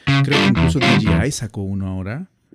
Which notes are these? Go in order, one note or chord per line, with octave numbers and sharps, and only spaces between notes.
C#3
G3 D4 F4 A4
E2
D3 G3 C#4 F4
E2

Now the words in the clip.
Creo que incluso DJI sacó uno ahora.